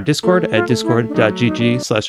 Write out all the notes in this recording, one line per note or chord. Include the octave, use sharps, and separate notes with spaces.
A3 F4
F4
A3
E4
D4
F#3 D#4
D#4
D4